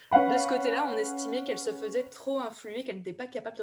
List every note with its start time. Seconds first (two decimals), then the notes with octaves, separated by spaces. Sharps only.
0.11 C#4 B4 F5 F#5 B5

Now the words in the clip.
de ce côté-là, on estimait qu'elle se faisait trop influer, qu'elle n'était pas capable de